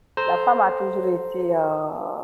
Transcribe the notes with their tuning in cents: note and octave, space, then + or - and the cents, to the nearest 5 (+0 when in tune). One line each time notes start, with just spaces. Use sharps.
A4 -15 C5 +0 A#5 +0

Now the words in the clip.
La femme a toujours été euh,